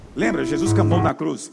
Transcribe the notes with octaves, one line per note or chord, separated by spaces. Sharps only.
E4
G#2
F1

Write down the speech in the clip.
Lembra, Jesus clamou na cruz.